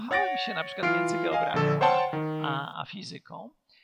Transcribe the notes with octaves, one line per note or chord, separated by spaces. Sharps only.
C#5 F#5 A6 A#6 D7
E3 F4 F6 C7 D7
D#5 F5 G#5
A#1 D3 A4 E6
C5 C#5 F#5 G5 A5 C6
D#3